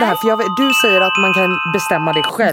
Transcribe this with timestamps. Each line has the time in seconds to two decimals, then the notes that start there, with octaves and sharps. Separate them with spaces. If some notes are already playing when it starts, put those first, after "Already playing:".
Already playing: A5 F#7
0.09 D#6
0.26 C6
0.44 D#6
0.62 E6 F#7
0.70 E7
0.79 G6 F#7
0.97 C6
1.15 E6 D#7
1.33 G6
1.51 E6
1.68 A5
1.86 A5
2.04 A5
2.13 F#7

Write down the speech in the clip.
det här för jag, du säger att man kan bestämma det själv.